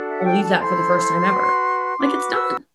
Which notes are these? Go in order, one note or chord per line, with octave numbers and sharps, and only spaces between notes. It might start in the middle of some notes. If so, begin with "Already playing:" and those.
Already playing: D4 F#4 A4
E5
F#5
G5
A5
E4 A4 C5 C6
F#4 B4
F#4 B4 D6
E6